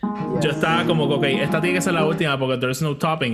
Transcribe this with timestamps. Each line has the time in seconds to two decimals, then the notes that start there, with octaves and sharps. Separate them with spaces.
0.03 G#3
0.20 D#3
0.36 D#3
0.53 D#4
0.69 A#2
0.84 F3
1.01 F3
1.17 F4
1.34 G#3
1.49 G#3
1.65 C#4
1.81 C#4
1.97 G3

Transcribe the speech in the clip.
Yes. yo estaba como que, ok, esta tiene que ser la última porque there's no topping